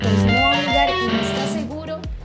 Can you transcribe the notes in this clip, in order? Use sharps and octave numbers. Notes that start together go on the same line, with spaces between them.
G2
F5
C#5 A#5
F5
F#4
G3 A3